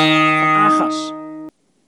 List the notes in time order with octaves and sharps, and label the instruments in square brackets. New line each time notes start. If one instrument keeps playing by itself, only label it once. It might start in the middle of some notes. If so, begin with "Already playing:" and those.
Already playing: [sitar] D#3